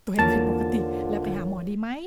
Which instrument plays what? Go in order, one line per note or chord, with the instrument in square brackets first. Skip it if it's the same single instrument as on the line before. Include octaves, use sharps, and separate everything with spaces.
[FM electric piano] E2 E3 C#5 [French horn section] G#2 D3 F4 [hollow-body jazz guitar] A#3 [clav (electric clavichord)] A5